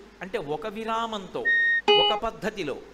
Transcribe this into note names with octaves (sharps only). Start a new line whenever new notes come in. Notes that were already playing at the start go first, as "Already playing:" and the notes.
A#6
G#4 F#7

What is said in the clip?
అంటే ఒక విరామంతో ఒక పద్ధతిలో